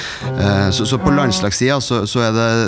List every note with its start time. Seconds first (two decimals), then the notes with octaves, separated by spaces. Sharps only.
0.21 C3
0.98 F#3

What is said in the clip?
Eh, så, så, på landslagssida så, så, er det